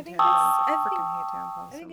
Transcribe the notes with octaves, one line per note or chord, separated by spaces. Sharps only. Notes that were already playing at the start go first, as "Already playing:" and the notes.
G5 A5 C#6 D#6 E6